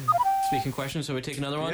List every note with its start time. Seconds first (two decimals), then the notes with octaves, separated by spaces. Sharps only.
0.08 D#6
0.13 F5
0.19 B5
0.24 G5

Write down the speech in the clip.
Speaking questions, so we take another one?